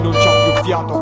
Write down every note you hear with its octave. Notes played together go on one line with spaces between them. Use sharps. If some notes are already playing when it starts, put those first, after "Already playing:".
D5